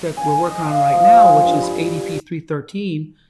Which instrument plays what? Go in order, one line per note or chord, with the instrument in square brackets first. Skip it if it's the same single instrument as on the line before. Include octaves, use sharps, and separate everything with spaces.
[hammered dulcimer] G#5
D#5
F5
F3
G#3
G2
B5